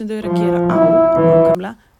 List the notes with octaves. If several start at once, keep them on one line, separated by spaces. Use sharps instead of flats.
F3
E4
E3